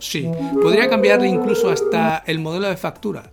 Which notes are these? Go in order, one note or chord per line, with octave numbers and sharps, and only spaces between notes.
E3
C#4
G#4
A3
C5
B4
B3
A4
A#4
G4
G#4
A3